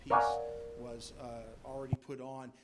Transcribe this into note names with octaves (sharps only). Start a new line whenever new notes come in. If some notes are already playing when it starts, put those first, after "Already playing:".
A#4 C#5 D5 F5 F#5 G#5